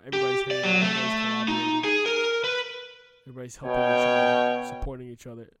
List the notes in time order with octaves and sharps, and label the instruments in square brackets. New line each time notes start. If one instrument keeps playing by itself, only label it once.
[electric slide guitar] G4
D5
F#3
A3
D#4
G#4
A#4
B4
[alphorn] B2 [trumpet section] C#4 C#5 G5